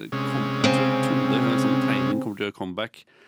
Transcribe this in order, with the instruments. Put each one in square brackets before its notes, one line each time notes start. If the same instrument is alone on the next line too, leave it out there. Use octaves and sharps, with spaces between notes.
[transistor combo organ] C3 G#3 C#4
[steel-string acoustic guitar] C#3 C4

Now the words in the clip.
kom, Jeg tror 2D, sånn tegning, kommer til å gjøre comeback.